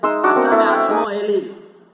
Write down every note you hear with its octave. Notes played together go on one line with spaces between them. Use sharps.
G#3 D#4 C6 E6
D4 F#4 D6
B3 C4 A#4
E4 A4
G5
D#4 G#4 G#5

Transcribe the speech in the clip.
עשה מעצמו אליל.